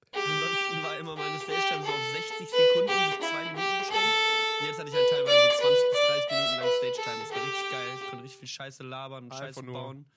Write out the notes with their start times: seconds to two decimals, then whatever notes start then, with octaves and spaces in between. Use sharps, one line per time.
0.15 G4
1.17 G4
1.50 G4
1.85 A4
2.53 B4
2.88 G4
3.22 E4
3.56 G4
3.90 A4
4.92 B4
5.27 D5
5.60 B4
5.94 D5
6.29 E5
6.63 B4
6.97 A4
7.32 G4